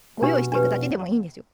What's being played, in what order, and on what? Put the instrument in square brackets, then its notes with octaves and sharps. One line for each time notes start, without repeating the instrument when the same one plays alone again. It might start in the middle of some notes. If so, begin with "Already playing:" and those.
[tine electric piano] A3
[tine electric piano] B2 B3 [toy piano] D4 G4 B4
[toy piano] D4 G4 B4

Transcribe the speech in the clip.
ご用意していくだけでもいいんですよ。